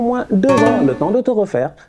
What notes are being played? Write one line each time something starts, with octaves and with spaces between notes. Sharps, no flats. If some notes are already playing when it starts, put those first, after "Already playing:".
F#3
D4
B3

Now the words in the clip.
moins deux ans, le temps de te refaire